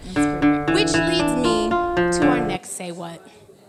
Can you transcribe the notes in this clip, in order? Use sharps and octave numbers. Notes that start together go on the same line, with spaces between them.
D3
D3
E3
E3
D4
F4
F4
F3
D3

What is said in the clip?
it's pretty great. Which leads me to our next say what?